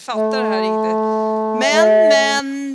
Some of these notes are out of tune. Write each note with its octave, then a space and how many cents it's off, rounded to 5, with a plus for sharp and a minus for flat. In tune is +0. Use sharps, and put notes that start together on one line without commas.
A3 -15
A3 -35